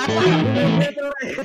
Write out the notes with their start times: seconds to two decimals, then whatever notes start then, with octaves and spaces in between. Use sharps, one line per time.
0.08 A2 A4
0.21 F#4
0.26 E3
0.32 D#4
0.44 A2
0.55 B3
0.62 E3 A3